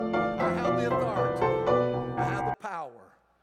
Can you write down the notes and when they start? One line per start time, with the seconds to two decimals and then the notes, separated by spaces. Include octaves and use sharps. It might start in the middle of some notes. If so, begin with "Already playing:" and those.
Already playing: F2 A3 D5 F5
0.13 E3 D5 F5
0.39 F2 C5 E5
0.65 B2 D5 F5
0.90 C2 C5 E5
1.16 C2 B4 D5
1.41 C2 A4 C5
1.67 B2 B4 D5
1.93 C2
2.17 C2